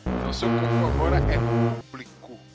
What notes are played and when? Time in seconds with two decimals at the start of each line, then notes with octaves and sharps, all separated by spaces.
0.06 B1
0.42 A#2
0.86 C#2
1.21 G#1
1.35 A#2